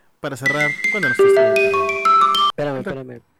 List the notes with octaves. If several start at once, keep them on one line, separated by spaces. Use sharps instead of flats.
B6
C7
C7
G6
G4
E5
D#7
C#6
D7
E6
D6
G7